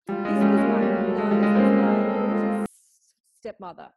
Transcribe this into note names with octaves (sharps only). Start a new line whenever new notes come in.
G3 F4
G#3
C#4
G3 A3
G#3 A#3
F#3 G3
A4
G#3
G3 F4
G#3
A#3 C4 C#4
G#3
A4
F4